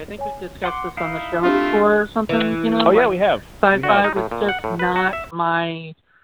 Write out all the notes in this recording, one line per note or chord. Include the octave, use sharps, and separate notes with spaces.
C#5 G#5
F#5 C6 D6
D#4 E4 F5
A3 C4 D4 F4 G4
E3
F#4
D#4
A2
A#2
F#5
A2
B4
F#4
E5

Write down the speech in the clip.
I think we've discussed this on the show before or something. You know, Oh yeah, like, we have. Sci-fi have. was just not my